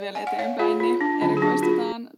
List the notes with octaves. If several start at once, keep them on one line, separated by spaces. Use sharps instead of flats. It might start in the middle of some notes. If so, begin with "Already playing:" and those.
Already playing: D5
G#5
F#5
C#5 F5
F4 G#4
F4
D4
D3 F#3 C#4 F4
G#4
D4 F#4
F4 G#4